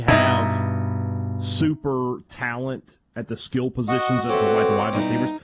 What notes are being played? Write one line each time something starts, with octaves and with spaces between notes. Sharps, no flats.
G2 B2 D#4 E4
F#4 D#5 F#5 C#6
C4 A4 B4 C#5 E5 D6
B2 G3 D#4 E4